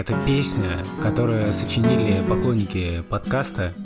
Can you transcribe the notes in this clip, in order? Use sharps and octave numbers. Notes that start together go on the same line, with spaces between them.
F#2 C#3 C#4
F#3
D#3
F#1
F#2 A3
F#3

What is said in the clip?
Это песня, которую сочинили поклонники подкаста.